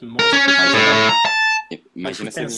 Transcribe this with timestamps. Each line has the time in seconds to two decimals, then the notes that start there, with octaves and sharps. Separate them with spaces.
0.19 A#4
0.33 C#4
0.48 C#4
0.74 A2
0.92 A2
1.09 A#5
1.25 A5